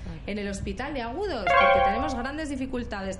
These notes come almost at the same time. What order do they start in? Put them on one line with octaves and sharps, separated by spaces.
F5 C#5 C5 C#6 G5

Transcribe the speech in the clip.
en el hospital de agudos, porque tenemos grandes dificultades.